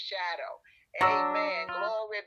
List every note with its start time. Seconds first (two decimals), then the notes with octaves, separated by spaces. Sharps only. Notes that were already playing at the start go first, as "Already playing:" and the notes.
1.01 F#3 D4 E6 A#6
1.69 F4